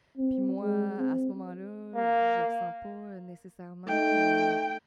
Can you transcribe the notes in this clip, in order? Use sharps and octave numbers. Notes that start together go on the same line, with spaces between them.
C4
G#3
C4
A#3
A3 D#4 G5